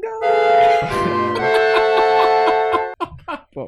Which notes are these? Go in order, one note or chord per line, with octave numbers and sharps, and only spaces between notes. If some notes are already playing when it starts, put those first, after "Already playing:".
G#4 A4 B4 F5
G2 B2 A3 F4 G4 C6
F#4 A4 C5 E5 F#5 A5